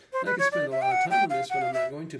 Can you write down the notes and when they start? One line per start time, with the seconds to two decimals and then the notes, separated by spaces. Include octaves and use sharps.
0.13 C5
0.26 B4
0.39 C#5
0.52 D5
0.72 E5
0.82 G5
0.91 F#5
1.11 G5
1.30 F5
1.50 F#5
1.61 F5
1.73 E5